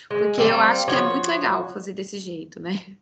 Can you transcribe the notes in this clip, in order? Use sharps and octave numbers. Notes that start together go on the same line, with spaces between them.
G#3
G3 A#3 C4
F3 F#4 C#5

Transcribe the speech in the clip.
porque eu acho que é muito legal fazer desse jeito, né?